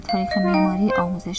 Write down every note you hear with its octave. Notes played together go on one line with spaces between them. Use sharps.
F5
D#5
F4
D#4 G5
C5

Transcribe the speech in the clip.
تاریخ معماری آموزش